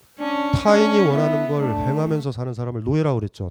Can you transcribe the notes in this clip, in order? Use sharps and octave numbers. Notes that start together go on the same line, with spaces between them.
C#4 D4
C#4 D4
B3 E4
A3 D4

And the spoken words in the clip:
타인이 원하는 걸 행하면서 사는 사람을 노예라고 그랬죠.